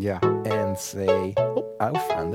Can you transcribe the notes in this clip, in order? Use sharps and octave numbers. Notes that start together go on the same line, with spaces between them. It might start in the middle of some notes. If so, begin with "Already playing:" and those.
A2 E3 G#3 F#4 A4
A4 C#5
A4 C#5
B2 A3 A4 C#5
F#4 A4
E4 G#4